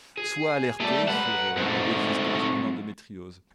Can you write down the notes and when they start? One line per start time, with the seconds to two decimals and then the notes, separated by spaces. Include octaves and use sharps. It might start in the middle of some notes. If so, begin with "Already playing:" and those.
0.17 G#4
0.80 A3 G4 D5
1.08 A4 B4 F#5
1.57 G#2 F#3 A3 C4